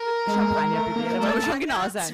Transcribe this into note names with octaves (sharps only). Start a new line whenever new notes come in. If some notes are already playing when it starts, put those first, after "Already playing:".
Already playing: A#4
G#3
A3 A#4
A#3
A3 A4